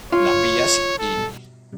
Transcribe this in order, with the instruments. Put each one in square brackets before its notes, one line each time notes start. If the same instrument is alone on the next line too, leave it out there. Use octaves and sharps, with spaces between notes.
[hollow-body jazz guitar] F4 [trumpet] C#5
[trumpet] A4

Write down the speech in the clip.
la pillas y,